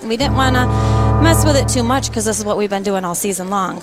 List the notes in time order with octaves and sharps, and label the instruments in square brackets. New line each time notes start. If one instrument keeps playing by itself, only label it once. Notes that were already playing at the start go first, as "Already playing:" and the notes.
[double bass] C#2 A2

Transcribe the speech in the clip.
And we didn't want to mess with it too much because this is what we've been doing all season long.